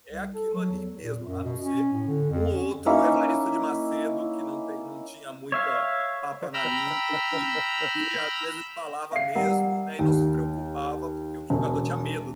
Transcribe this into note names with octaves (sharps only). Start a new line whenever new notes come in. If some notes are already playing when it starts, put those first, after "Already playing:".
C2
A4
F#3
E2
A#2
F#2
B2
C#4
A2
D3
F2
C#4
A#3 C#4 D#4 E4
C#5 E5 F5
G5 A#5 B5 E6 F6
E5 F5 C7
G3 A#4 F#5 A#5
D#2
E1